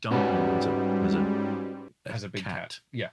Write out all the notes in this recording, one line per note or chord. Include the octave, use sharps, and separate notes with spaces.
G#2 G3 C#4 F#4 B4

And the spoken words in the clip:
Dartmoor has a has a Has a big cat, yeah.